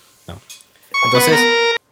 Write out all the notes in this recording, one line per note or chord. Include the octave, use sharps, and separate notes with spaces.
C#6
B3
A#4